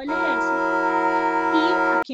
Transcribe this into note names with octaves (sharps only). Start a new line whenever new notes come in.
F#3 E4 A#4